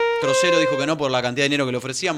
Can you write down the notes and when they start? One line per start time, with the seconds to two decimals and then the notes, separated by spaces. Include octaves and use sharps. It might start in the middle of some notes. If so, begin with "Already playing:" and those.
Already playing: A#4
0.25 C5